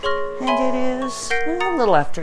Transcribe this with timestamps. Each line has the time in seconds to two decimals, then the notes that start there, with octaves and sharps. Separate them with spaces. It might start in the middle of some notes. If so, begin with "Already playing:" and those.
0.03 G#4 C#5 C6 C#6 F6 A#6
0.47 C#5 E5 G#5 B5 C6
1.02 C#6
1.30 A#4 F#5 G6 A#6 C7 D7
1.60 A#5 D#6 A6 C#7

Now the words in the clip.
and it is a little after